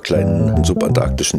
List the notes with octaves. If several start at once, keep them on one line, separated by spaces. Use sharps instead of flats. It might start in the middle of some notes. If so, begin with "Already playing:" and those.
G2
A2
E2
A3
B2
C2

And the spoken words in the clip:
kleinen subantarktischen